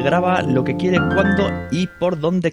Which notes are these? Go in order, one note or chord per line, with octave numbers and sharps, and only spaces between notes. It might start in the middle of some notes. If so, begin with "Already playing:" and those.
Already playing: G2 F3
G2 D3 F3
F2 D3 F3 F6
G6
A6
B6